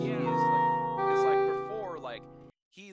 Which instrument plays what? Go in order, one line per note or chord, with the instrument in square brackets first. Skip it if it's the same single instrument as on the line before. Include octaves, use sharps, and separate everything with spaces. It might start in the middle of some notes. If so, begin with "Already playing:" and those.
Already playing: [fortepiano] C#3 E3 B3 F#4
[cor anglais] A#4
G4